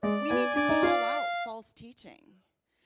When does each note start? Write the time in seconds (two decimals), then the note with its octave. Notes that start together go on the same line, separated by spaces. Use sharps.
0.03 G#3 D5
0.30 B3 G#5
0.56 D4 D5
0.69 D#4
0.83 F4 F5